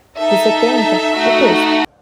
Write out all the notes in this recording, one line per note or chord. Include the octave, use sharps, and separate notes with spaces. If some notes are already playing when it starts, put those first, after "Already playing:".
D#4 A4 E5
A3 D#4 F#4